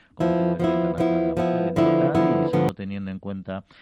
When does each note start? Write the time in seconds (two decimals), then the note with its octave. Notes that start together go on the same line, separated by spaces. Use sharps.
0.20 F3 B3 E4
0.60 F3 B3 E4
0.98 F3 B3 E4
1.37 F3 B3 E4
1.76 D3 F3 B3 E4
2.15 D3 F3 B3 E4
2.53 D3 F3 B3